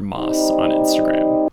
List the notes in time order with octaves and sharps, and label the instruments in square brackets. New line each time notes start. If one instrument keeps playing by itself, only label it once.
[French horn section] G3 C4 D#4